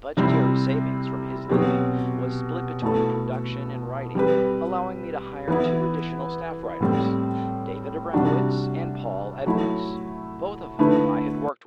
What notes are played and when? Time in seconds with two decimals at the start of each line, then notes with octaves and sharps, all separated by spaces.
0.17 C3 G3 C4 E4
1.49 B2 F#3 C4 G4
2.82 B2 A3 E4 A4
4.15 G3 C4 G4 B4
5.48 E3 B3 E4
6.81 A2 G3 C4
8.13 C3 G3 D4 F#4
9.46 F#3 A3 E4
10.79 D3 A3 E4 B4